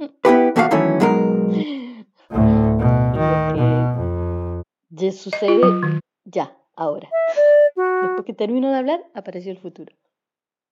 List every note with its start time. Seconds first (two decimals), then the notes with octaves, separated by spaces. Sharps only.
0.25 B3 E4 G4 B4
0.56 E2 A#2 A3 F#4 G4 F5
0.71 D#3 E3 F#3 A3 C#4
1.00 B2 F#3 G#3 D#4 A#4
2.31 D2 A2
2.79 B2
3.17 D#3
3.57 B2
3.97 F2
5.33 D#5
5.48 F4
5.63 F#3
5.83 D#3
7.12 E5
7.36 D5
7.76 F#4